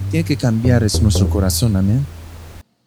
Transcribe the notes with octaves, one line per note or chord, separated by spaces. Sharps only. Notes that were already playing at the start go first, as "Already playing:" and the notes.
Already playing: G2
F#2
E2
F#2
E2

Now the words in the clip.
tiene que cambiar es nuestro corazón. Amén.